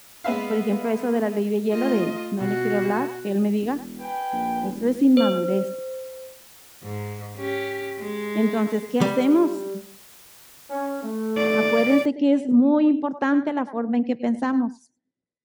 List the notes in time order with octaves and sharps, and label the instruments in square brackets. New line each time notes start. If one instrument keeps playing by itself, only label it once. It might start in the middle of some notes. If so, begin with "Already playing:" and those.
[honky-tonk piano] G#3 B3 B4 E5 F5
[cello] A3 D#5 [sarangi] F4
[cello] B2 [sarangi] F#4
[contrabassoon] E1
[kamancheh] B4 G#5 [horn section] G5
[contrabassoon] A#1
E1
[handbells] C5
[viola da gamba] G#2
C#4 G4
G#3
[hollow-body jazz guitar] G3
[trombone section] C#4
A3
[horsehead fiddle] D5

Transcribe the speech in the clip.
Por ejemplo, eso de la ley de hielo, de no le quiero hablar, que él me diga, eso es inmadurez. Entonces, ¿qué hacemos? Acuérdense que es muy importante la forma en que pensamos.